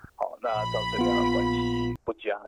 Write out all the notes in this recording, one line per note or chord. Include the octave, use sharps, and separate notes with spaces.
A#1 B5
B3 F4